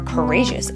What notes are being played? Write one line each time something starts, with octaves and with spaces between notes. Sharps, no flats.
B3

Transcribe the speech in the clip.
courageous